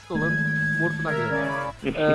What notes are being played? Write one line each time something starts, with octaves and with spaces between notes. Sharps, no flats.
D#3 G#3 A3 G#6
A#4 E5
C#3 C#4 D5 G#6
B5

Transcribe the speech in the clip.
Stolano morto na grama.